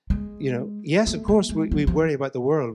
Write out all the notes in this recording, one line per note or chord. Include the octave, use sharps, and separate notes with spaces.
G#3
A3
A3
G#3
F#3
F3